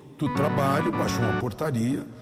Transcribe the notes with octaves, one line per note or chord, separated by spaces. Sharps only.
B3
A2 F#3 C#4
B3
C#4
B3 D4
A2 F#3 B3 D4
C#4
D4 F#4